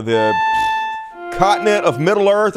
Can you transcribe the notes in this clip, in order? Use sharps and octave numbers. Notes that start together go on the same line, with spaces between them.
A5
F4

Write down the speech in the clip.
the continent of Middle Earth